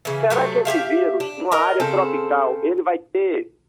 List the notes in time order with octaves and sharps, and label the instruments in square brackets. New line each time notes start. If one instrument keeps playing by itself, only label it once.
[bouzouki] C#3 E3
C3 F#3 A3
G4 G#4 E5 F5
D4
A#4 D#5 A#5
C#3 C4 A4 C5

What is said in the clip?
Será que esse vírus, numa área tropical, ele vai ter